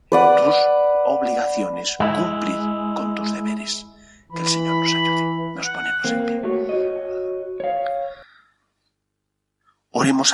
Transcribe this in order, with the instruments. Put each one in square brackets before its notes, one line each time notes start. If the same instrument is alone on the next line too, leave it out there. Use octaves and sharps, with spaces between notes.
[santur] B4 D5 F#5
[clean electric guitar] G#3 E4
[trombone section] E3 [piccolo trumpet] B5
[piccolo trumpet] F#5
[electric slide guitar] A#3 C4
A3 F#4 C#5
F#4 C#5 D#5
C#5 F5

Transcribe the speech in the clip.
tus obligaciones, cumplir con tus deberes. Que el Señor nos ayude. Nos ponemos en pie. Oremos